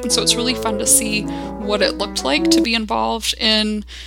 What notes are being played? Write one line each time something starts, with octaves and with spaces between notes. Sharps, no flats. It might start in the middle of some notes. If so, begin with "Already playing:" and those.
Already playing: B3
E3
A3
A2
C4
C#3
E3
F#2
G3
B3
D#4
G3
F#4
F#3 E4